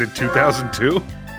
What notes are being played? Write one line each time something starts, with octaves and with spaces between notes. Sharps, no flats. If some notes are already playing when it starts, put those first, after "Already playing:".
C4 F4 C5 C#5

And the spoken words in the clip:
it 2002?